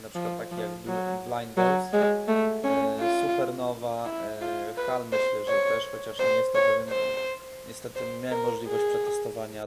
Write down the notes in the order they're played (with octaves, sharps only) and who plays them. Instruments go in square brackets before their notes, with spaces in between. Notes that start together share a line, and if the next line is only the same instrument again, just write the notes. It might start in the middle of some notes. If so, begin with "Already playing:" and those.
[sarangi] F3
F3
F#3
F#3
G#3
A3
C#4
F4
E4
F4
B4
C5
C#5
C5
C#5
C5
C5
A#4
G#4